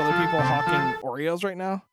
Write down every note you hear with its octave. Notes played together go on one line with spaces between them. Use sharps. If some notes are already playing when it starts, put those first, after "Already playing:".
Already playing: A4
F3
C3
F3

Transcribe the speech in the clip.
other people hawking Oreos right now?